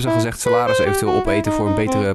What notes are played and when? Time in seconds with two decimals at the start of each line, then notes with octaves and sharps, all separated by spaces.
0.07 E4
0.46 B4
0.67 C5
0.86 G4
1.06 F#4
1.26 E4
1.46 D#4
1.66 D#4
1.86 C4